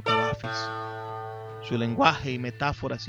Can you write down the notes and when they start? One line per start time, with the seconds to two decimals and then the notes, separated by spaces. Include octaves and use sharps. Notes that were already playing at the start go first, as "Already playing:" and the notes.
0.06 A4 D5
0.44 A2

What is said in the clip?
Cavafis. Su lenguaje y metáforas